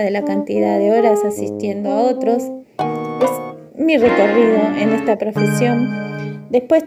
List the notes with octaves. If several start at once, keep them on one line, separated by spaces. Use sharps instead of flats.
D4
E4
G#4
G#2
C#4
C4
B2 D#3 A#3 B3 F#5 G#5 C#6
C5 D5 F5 B5
C4 C#4 D#4 F4 F#4 A#4
G3 C#4 D4
C#3 A4
D3 G#3 G6 D7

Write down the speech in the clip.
de la cantidad de horas asistiendo a otros. Es mi recorrido en esta profesión. Después